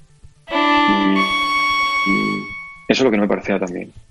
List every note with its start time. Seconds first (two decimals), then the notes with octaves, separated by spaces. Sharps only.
0.49 D4 E4
1.17 C#6